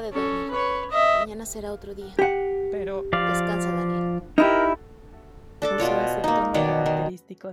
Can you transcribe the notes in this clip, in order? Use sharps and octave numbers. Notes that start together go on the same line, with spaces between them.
C#4 A4
B4 C#5
D#5 E5
G4 F#5
F3 D5 F5
D#4 E4 G4 A#4
D4 A4 D6
B2 F4 C#5 D5
A#3 D#4
B2 D#3 C#5 D5
D#3